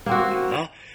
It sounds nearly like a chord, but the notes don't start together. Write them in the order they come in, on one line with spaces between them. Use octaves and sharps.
A#3 C4 F#4